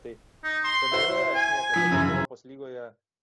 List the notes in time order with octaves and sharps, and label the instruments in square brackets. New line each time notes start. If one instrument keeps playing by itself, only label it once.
[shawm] D#4
C6
[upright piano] E4 F#4 C5
[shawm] G#5
[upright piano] F3 B6
F#2 C#3 E3